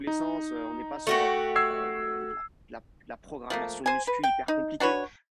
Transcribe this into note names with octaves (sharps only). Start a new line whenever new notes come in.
D#4
A3 F#4 G4
E6 G#6 C7
F3 A3 A#3
C5 G#5
B4
G5
D#4
D4 F#4 B4 C#5